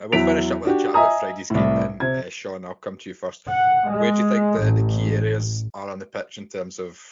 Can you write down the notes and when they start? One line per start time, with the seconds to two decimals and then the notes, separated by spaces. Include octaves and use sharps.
0.12 E2 F#3 E4 B6 D7 F7
0.65 D4 F#4 G4
0.94 D#5 E5 G#5 A#5 D#6
1.50 C2 A2
2.00 C3 G#6
3.51 F#5
3.88 G#3
4.59 A1